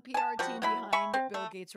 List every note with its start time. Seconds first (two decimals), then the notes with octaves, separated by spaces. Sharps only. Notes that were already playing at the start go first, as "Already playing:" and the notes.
0.14 G#5 A5
0.39 F3 G3 F#4
0.62 F#3 E4 B5
0.93 E5 G#5 B5 C#6
1.14 C4
1.34 A3